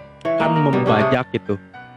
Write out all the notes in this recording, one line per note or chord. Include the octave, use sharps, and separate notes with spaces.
E3 C#5
A#3 D#4
A#4
B2 D3 G3
G3 C#4 D4
C3 G#4 C#5